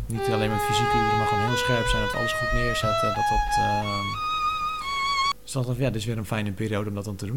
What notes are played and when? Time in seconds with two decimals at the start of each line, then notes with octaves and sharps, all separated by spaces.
0.17 G4
0.51 G#4
1.50 B4
2.17 D#5
2.83 E5
3.17 G#5
3.50 G#5
3.84 C#6
4.17 D#6
4.83 C#6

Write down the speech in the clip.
Niet alleen met fysieke uren, maar gewoon heel scherp zijn. Dat we alles goed neerzetten. Dat dat... ehm, dus dat, ja, dit is weer een fijne periode om dat dan te doen.